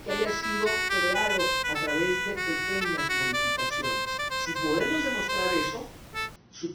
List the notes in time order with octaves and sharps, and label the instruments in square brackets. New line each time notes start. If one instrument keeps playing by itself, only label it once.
[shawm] D4
E4
E4
F#4
G4
B4
B4
C5
B4
A4
B4
F#4
A4
G4
E4
F#4
D5
C5
D5
C5
C5
D5
C5
B4
C5
B4
C5
A4